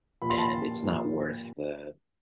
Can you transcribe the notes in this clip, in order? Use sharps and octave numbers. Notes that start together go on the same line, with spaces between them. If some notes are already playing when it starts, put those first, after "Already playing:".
A#2 F3 B5
C6
A5 B5
A#2 F3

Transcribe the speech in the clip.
and it's not worth the